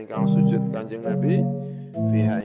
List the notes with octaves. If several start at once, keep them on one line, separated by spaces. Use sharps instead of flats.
C3 D#3 G3 C4
C#3 F#3 A#3
A2 E3 A3